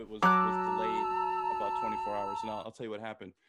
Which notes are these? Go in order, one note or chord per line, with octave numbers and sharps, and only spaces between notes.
F#3 A5 A#5 D6 E6 F#6